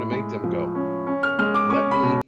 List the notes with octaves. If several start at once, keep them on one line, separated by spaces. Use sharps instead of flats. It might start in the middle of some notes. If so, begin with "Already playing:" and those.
Already playing: A2
G#3
F3
C#4
C#4
F6
G#3 F6
D6
C#4 C#6
B5
B2